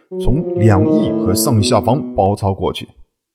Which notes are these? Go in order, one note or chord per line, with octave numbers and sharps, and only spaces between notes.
F#3
F3
F3
D#3
D#3
A2
B2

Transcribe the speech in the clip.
从两翼和上下方包抄过去。